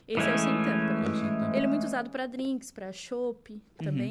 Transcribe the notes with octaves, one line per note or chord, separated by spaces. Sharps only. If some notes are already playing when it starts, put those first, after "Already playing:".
E3 G#3 A3 C#4